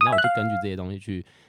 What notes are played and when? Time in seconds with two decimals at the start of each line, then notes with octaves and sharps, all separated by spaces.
0.01 D#6
0.07 G#5
0.12 E5
0.18 F#6
0.24 F5